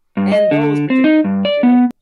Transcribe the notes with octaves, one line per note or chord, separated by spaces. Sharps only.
G2
D#5
D3
C4
D#4
G2
D5
B3